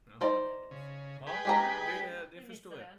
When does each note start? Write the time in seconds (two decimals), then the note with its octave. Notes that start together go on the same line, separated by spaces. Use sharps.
0.21 D#4 C5 D5
0.71 C#3
1.27 G#4 B4 G5
1.45 G#3 G4 A#5